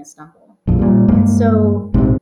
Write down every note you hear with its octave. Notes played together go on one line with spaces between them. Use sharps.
A#1 F2
A#2 G3
G2 G#3 A#3
A#1 G#2 C3